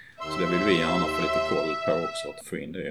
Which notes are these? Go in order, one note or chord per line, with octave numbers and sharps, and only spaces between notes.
D#2 E5 C6 E6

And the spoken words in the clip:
Så det vill vi gärna få lite koll på också, att få in det i